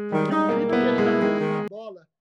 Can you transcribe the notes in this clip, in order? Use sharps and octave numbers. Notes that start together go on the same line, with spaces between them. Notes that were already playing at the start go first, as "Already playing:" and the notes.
Already playing: G#3
D#3 G3
D#4
B2 A#3
E4
B3
B2
G#3
E4
D#3 G#3
D#3